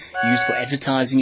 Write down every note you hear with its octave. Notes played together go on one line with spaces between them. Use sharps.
C#5 F#5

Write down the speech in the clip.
used for advertising.